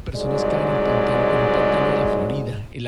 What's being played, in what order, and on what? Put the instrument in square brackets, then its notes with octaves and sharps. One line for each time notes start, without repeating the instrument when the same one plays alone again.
[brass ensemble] C2 G#2 F#3 G#3 D5